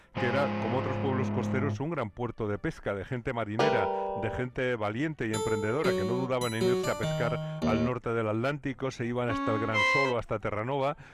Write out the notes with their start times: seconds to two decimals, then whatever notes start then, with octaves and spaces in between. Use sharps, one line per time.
0.17 G#2 G#3 F4 C5 G#5
3.59 G3 A3 A#4 B4
5.34 A4
5.84 F#3
6.41 B5
6.61 F#3
6.84 D4
7.03 D#3
7.62 D#2
9.28 C#4
9.74 C5 B5 C6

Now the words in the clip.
que era como otros pueblos costeros un gran puerto de pesca, de gente marinera, de gente valiente y emprendedora que no dudaban en irse a pescar al norte del Atlántico, se iban hasta el Gran Sol o hasta Terranova